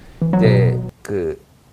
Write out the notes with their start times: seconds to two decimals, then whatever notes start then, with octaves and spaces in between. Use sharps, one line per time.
0.22 E3
0.33 F#3
0.45 B2